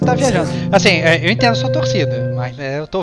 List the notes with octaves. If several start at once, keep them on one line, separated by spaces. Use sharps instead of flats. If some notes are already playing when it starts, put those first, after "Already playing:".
F#2 B2 D3 F3
C5